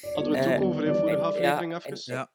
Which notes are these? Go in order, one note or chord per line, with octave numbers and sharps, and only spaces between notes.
D5
D3 G3 B3 D4 C#5
D3 G3 B3 D4
E3 G3 D4 D5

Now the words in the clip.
Hadden we het Eh, ook over, hè, vorige aflevering ja, even. En, Ja.